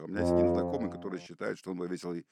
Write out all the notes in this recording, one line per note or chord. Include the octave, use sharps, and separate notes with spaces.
F2